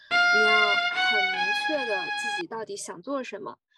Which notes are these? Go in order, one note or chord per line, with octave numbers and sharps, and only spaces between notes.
F5
F#5
G#5
G#5